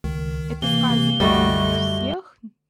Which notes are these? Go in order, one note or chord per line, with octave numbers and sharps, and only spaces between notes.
C#2 D#3
C3 E3 A#3 G7
C3
C2 F#2 D3 G3 A3 F#4 D#5